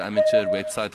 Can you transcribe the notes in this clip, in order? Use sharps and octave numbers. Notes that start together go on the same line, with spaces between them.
D#5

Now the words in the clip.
amateur webwerf